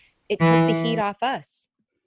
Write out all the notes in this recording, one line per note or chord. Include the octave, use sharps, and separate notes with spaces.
E3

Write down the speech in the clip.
It took the heat off us.